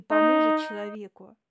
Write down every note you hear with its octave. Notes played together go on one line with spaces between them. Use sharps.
D#4